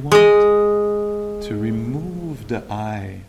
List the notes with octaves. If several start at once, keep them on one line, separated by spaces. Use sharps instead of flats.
G#3 D#5